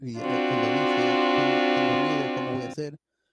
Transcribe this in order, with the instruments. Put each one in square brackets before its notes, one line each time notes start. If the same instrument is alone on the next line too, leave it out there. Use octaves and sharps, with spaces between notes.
[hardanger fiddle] C4 F4 [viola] D4 F#4